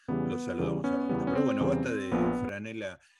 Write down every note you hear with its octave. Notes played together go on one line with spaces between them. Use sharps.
E2 C#3 E3 G3 B3
E2 C#3 E3 G3
B3 C#4
E2 C#3 E3 G3 B3
C#4
C4
E2 C#3 E3 G3
A#1 A#2 F3 B3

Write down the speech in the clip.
los saludamos a Balta. Pero bueno, basta de franela